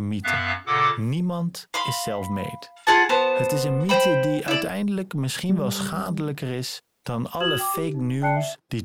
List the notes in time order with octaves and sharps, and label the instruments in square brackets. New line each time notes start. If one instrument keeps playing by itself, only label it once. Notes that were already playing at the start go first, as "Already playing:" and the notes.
[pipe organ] F#2 B3 E5 F5 F#6
A#2 C#3 A4 F#5 D6
[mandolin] F5 B5 C6
F4 G#4 F#5 A5
B3 F#4 C5 A5
C5 G5 B5
E4 D5
[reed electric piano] G3
[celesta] F#4 D#6 F6 G#6 E7 F#7
G5 D6
G4
D#4
D5 G5 A5 F#6 C7 C#7
E5